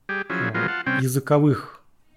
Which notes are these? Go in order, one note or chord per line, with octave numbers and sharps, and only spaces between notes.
G3 G4 G#4
F3 F#3 C#4 E4 G#4
F3 F#3 G#3 B3 F4 A#4
F4 F#5 A5
C3 G3 C4 C#4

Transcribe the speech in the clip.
а, языковых